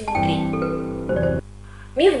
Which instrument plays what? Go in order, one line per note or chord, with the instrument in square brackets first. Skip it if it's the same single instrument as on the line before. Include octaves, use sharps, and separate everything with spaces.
[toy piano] A5
[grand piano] G2 E3 G3 C4 G4 [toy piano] G5
[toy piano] A4
B4
[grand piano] E2 C3 F#3 [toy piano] C5
[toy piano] D5
C5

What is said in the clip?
внутри. Миф